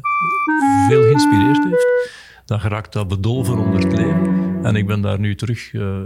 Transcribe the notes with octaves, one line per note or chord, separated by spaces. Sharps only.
D6
D#4
C#4
A4
D4
B4
F#2 E3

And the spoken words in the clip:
veel geïnspireerd heeft. Dan geraakt dat bedolven onder het leven. En ik ben daar nu terug